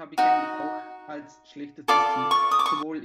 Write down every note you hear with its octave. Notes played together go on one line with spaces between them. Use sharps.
D#4 F#4
F4 A4 D5 D6
C#6
D#6
D6
C#6